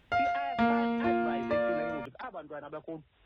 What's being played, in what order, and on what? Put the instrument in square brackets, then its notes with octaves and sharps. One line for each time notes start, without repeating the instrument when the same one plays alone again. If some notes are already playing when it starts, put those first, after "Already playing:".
[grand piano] F5
A#3
F4
D5